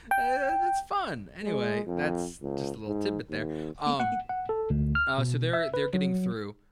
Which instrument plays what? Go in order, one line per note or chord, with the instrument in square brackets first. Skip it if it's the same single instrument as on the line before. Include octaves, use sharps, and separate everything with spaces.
[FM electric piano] G5
[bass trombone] G#3
F2
C#2
G#2
D#2
[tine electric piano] F#5
F#5
A4
D2
F6
B2
E5
B4
F#3